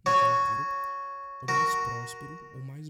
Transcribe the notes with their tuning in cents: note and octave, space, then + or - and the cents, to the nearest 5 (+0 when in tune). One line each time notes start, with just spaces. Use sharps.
F#4 -15 C#5 +0
F#4 +0 A#4 +0